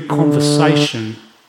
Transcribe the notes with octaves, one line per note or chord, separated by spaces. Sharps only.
D3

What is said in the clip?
conversation